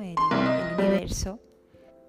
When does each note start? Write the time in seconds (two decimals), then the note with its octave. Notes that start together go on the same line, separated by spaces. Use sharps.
0.17 C6
0.31 C2
0.46 D#5
0.78 G3